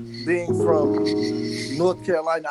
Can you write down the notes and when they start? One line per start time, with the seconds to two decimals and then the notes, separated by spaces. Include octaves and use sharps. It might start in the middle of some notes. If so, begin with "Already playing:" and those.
Already playing: A#2
0.48 G#2 E3 F#4
0.59 G#4
0.69 F#4
0.83 D#4
1.18 A#2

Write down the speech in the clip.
being from North Carolina.